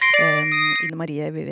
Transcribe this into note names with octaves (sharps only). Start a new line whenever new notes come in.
C6 A#6 C7 D7
D5
D#6